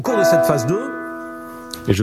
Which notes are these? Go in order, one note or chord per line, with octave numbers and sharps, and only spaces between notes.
E3 B3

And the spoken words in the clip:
cours de cette phase 2, et je